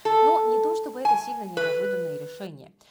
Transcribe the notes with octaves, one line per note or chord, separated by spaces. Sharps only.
A4
G#5
B4